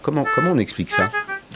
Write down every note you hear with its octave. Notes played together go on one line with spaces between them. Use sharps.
A4
G#4
A4
G#4
G4